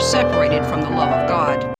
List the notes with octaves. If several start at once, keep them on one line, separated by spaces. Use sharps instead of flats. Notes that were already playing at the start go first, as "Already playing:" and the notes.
Already playing: E1 E3 C5
E2 D5
D5
C2
B2 G5
F#5
E5
D5
A1 C5
D5
C5